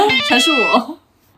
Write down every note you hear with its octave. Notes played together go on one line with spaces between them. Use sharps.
C5
D5
E5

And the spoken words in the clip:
全是我，